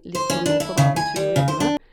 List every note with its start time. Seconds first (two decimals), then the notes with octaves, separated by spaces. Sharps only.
0.15 C5
0.30 C#4
0.46 D4
0.60 E4
0.77 C#3
0.96 G#5
1.16 G3
1.36 C#3
1.48 C5
1.60 D4